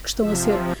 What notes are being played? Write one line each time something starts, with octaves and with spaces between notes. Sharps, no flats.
C3 F3 E5